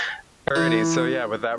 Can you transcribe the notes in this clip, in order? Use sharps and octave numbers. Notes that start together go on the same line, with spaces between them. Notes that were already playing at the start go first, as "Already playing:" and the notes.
E3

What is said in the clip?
alrighty, so yeah, with that